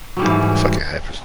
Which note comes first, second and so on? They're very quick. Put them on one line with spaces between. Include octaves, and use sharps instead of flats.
F#3 G3 G#2 E3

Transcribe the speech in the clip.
Fucking happens.